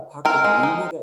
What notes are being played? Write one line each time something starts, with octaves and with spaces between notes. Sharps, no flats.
C4 A#4
G#3
D#4